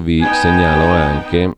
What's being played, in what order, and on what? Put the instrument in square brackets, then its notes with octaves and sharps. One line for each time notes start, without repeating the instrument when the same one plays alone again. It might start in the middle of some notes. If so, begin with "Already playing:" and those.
[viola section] B3 D#4 G5 [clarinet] G#5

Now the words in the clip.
vi segnalo anche